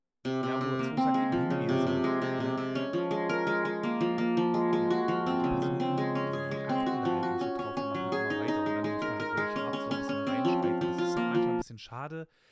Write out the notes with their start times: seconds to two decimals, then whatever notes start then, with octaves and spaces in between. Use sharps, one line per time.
0.25 C3
0.43 C3
0.61 C3
0.79 A#3
0.97 C4
1.14 G#3
1.32 F3
1.50 C#3
1.69 C3
1.87 C3
2.04 G#3
2.22 C3
2.40 C3
2.57 C3
2.75 C#4
2.93 F3
3.11 G#3
3.29 A#4
3.47 G#3
3.65 G#3
3.83 A#3
4.01 F3
4.18 A#3
4.37 F3
4.54 G#3
4.73 G#3
4.90 F#4
5.08 F3
5.26 C4
5.44 C#3
5.62 C#3
5.80 C4
5.98 G#3
6.15 C#4
6.33 G#4
6.51 G#3
6.69 C4
6.86 F#4
7.05 F3
7.23 F#4
7.41 C#4
7.59 C#4
7.77 C#4
7.94 F#3
8.12 G#4
8.30 D#4
8.48 D#4
8.66 G#3
8.84 G#3
9.02 A#4
9.20 A#4
9.37 G#3
9.56 C#4
9.73 C#4
9.91 C#4
10.09 C#4
10.27 C4
10.45 F3
10.62 F3
10.81 F3
10.98 F4
11.17 A#3
11.35 F3